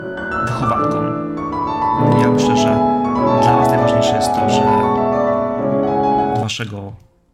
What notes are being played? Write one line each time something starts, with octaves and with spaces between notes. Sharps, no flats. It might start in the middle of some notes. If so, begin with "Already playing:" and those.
Already playing: F#3 C#4 E4 F#6
F#6
E6
E6
D6
E3 A3 D4
C#6
B5
A5
B5
D3 G#3 B3 D4
B5
G#5
E5
G#5
C#6
B2 G#3 C#4 E4 B5
A5
G#5
F#5
E5
D5
E5
F#5
G#5
B2 G#3 C#4 F#5
A5
B5
C#6
E5
D5
E5
C#3 G#3 C#4 E4
F#5
G#5
G#5
F#5